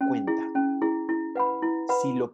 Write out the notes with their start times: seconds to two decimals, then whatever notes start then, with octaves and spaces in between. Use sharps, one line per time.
0.01 C#4
0.27 E4 G#4
0.55 C#4
0.82 E4 G#4
1.09 E4
1.35 B4 F#5 B5
1.62 E4
1.89 B4 F#5 B5